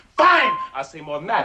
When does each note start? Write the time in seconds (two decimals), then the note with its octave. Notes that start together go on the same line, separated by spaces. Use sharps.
0.18 C#6
0.25 F6
0.33 F#6
0.41 C6